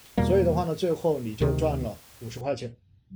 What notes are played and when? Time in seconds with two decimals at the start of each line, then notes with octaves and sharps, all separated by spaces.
0.17 E2 B2 G3 A#3
1.40 D2 C3 D#3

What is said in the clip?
所以的话呢，最后你就赚了五十块钱，